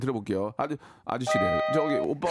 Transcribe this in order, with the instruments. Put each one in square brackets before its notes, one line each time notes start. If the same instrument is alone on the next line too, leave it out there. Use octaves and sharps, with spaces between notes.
[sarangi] D#5 [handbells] G5 D#6 B6